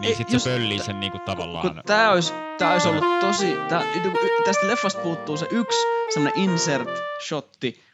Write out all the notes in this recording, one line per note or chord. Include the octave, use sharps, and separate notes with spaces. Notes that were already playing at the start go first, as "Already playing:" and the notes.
Already playing: F4
D3 G3 A#3
C3 F3 A#3 F4
D#4
D4
F4
C3 D#3 A#3 G4
A4
A#4
D5
A2 G3 A#3 D5
C5
A#4
A4
C3 F3 A3 A#4
D5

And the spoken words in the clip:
niin sitten se pöllii sen niin kuin Kun tavallaan. tämä olisi, tää olisi ollut tosi... Tää, niinku tästä leffasta puuttuu se yksi semmoinen insert-shotti,